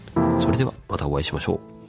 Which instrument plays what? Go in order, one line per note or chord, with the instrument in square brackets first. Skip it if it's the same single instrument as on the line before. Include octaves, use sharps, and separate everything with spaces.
[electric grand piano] F2 C3 E3 A#3 E4